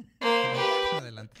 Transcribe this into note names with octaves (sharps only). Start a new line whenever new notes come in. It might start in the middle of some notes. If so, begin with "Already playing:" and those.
A#3 C5
G4 B4